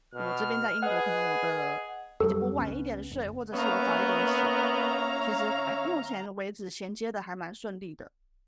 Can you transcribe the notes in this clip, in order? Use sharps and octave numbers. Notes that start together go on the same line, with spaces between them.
B2 F6
G#4 B4 D#5 F#5
F#2 F#3 G3 A4
C#2 B3 C#4
F#1
A#3 B3 C#4 C#5 E5 F5 A#5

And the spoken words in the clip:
我这边在英国，可能我的比较我晚一点睡，或者是我早一点起。其实，哎，目前为止衔接的还蛮顺利的，